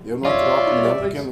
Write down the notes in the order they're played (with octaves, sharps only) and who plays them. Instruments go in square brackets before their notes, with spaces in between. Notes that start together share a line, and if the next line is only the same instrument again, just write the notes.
[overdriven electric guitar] F4 [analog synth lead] C#5 [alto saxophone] D5 [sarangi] E5